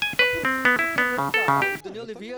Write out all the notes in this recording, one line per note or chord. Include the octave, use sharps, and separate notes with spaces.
G#5
B4
C4
B3
E4
B3
C#3
A4
C#3
G4